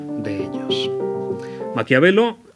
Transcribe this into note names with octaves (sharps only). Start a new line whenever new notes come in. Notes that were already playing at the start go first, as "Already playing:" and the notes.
Already playing: D3
D4
D4
C3 G4
C4
C3 G4
C3
G3 G4 A#4
C3
C3 G4 A#4
G3
A3 A4 C5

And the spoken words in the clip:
de ellos. Maquiavelo